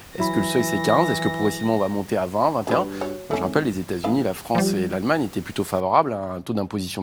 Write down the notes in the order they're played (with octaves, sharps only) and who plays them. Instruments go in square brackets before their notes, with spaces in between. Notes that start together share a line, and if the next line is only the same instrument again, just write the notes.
[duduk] E3 [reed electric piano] F#3 E4 B5 [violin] A#6
[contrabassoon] G2 [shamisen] F#3 G#4 B4
[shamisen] F#4 C#5
[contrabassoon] G#1 [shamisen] A3 C#4
[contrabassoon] A1 [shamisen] B3 F5
[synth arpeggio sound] F3 G3